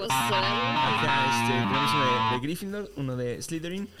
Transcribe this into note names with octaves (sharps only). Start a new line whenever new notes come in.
C3
A#2
A#2
A#2
C3
A2
A#2
A#2
G2
A2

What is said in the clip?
mostrarlo. porque- Ajá, este, tenemos uno de, de Gryffindor, uno de Slytherin.